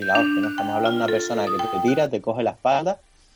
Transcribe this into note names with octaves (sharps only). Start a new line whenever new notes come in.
G6
D4
F#6
G5
F4
A4
D#6
G5
F#6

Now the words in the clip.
y la hostia, ¿no? Estamos hablando de una persona que te tira, te coge la espalda